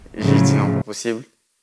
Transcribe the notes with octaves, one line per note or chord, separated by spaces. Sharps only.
A2 C#3 F3 F#3 A3